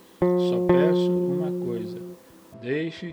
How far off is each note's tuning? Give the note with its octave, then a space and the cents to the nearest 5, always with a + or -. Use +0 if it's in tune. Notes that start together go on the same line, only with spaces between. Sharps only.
F3 +45
F3 +40